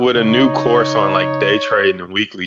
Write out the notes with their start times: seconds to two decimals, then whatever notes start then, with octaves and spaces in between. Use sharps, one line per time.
0.16 C#3 D#4 C#5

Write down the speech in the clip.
with a new course on like day trading and weekly